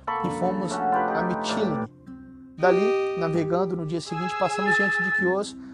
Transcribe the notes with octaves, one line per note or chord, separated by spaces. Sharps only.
A#3 A4 B5 C#6
C#3
A3 C#4 F#4
F4 G4 B4
D#4 G4
A2 E3 D5
G4 D#5
G#4 G#5 E6
A6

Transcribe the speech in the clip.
e fomos a Mitilene. Dali, navegando no dia seguinte, passamos diante de Quios,